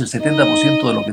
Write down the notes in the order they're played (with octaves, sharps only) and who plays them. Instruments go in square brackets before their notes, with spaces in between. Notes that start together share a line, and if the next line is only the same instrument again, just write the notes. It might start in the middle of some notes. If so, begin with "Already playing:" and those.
[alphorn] D#4 [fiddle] D#5